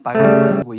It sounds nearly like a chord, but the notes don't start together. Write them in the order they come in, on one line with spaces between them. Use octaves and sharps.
A3 C#3 G3